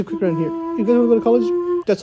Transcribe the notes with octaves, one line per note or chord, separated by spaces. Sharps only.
E4
E4
E4
F4
E4
F4